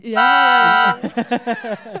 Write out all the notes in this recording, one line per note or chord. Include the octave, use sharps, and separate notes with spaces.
F#5 G5 B5 E6 F6